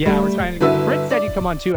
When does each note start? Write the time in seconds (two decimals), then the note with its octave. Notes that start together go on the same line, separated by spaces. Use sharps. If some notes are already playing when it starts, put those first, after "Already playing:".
0.05 G3 A3
0.61 G1 E4 F#4 B4 E5 E6
1.11 D5